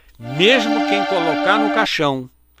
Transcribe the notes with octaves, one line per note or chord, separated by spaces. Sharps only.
D4 F5 G5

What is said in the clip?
Mesmo quem colocar no caixão